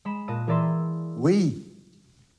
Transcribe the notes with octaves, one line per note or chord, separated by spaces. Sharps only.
G#3 B5 E7
A#2 D#5 A5 F#6 D#7
E3 G#4 A#4 D5 E5 C6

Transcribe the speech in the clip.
Oui,